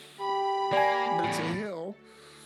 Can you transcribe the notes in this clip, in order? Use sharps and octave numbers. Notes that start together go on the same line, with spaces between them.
G4 B5
A#3 D5 G#5
E2 A2